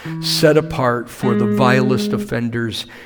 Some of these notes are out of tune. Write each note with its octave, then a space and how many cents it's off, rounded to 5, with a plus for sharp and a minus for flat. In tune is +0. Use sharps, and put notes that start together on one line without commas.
E3 -30
G#3 +0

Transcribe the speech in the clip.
set apart for the vilest offenders